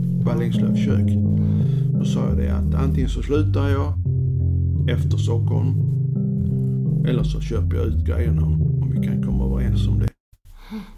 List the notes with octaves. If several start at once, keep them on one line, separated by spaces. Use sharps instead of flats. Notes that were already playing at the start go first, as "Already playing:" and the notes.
Already playing: C3 F3
A#2
G#3
G2
D#3
C3
G3
D#2
D#3
G1
G2
F2
C3
F2
D3
G#2
D#3
C3
G3
C3
D#3
G1
F2
D#2
D#3
C3
G3
A#1
G#2